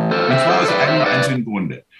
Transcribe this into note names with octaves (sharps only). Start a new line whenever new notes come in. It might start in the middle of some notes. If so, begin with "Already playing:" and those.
Already playing: A2 E3
A4 C5
C5 E5
A4 C5
B4 D5
C5 E5
E5
B4 D5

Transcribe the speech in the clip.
Und zwar aus einem einzigen Grunde.